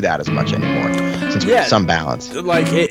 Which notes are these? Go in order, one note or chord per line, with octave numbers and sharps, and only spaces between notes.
G#2 D#3 E3 A3
F3 C#4 F4
C4 D4
B3
E3 F3 C#4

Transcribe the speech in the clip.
that as much anymore since we Yeah. have some balance. Like it,